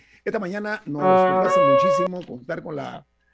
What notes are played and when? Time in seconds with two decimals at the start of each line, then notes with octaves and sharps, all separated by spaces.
1.00 F#3
1.46 C#5